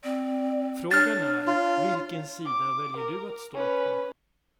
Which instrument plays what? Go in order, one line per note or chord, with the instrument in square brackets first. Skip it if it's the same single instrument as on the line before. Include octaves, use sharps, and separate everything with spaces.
[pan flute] C4 [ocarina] D5
[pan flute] D4 [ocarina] C#5 [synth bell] F6 A6
[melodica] F4
[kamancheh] D6
A#4
C#4 B4